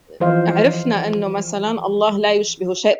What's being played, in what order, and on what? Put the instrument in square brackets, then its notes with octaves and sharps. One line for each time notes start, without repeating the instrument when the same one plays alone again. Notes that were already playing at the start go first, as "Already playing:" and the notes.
[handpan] E3 F3 C5 D#5 F5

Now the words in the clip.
عرفنا إنه مثلا الله لا يشبه شيء.